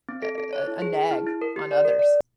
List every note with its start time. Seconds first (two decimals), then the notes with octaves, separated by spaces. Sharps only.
0.09 C4
0.22 A4
0.38 A4
0.53 C#5
0.68 E4
0.82 G#4
0.96 G#4
1.11 E4
1.26 E4
1.42 A#4
1.56 G4
1.71 D5
1.85 A#4
1.99 D5